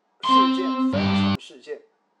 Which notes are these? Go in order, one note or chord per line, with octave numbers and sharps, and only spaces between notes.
C4 C6
G2 G4